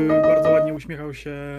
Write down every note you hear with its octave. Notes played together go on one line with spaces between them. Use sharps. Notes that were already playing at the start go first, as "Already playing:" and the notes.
Already playing: D#3 A3 D#4
D#5
D#5
D#5